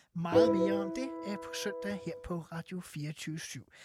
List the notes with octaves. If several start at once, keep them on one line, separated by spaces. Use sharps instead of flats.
E4 B4